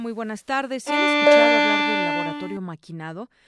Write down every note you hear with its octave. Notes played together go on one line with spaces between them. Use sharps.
D4
D5